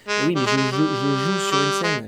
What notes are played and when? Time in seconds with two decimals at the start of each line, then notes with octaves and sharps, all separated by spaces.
0.08 G#3
0.35 G3
0.46 G#3
0.57 G#3
0.72 G3
1.51 G3
1.83 G#3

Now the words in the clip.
Mais oui, mais je, je, je joue sur une scène.